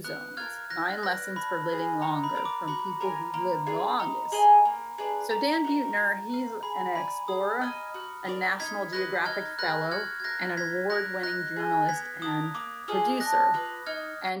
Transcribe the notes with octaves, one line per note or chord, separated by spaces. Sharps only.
B3 F#6
F4 A#4 F6 G#6
F4 F#6 A#6
B4 D5 F#6 A#6
D4 B5
G#4 D#5
D#4 A#5
B5
A#4 D5 F5
D6
F#4 B5
A#4 F5 G#5 A#5
A#3 A#5
D4 F4 G#4
D#4 A#5
G#4 D#5 G#5
A#3
D4 G#4 B4
A#3 A#5
D#4 F#4 A#4
F4
B4 F5
G#4 B5
D5 G#5 B5
G#4 D#6
D#5 G#5 F6
F#4
A#4 D5
D#4 G#6 B6
F#4 B4 D#5 F#6 A#6
D#4 F6 G#6
G#4 B4 F#6 A#6
F#4 F6 G#6
G#6
A#4 F5 F#6 A#6
D#4 G#6 B6
F#4 A#4 D5 F#6 A#6
D#4 F#6 A#6
G#4 D#5 G#5
B3 G#6 B6
D4 F4 A#4 D#6
A#3 D6
F4 G#4 D#5 D#6
D4 F#6 A#6
F4 B4
D#4 F6 G#6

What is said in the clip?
Zones Nine Lessons for Living Longer from People Who Live Longest. So, Dan Buettner, he's an explorer, a National Geographic Fellow, and an award winning journalist and producer. And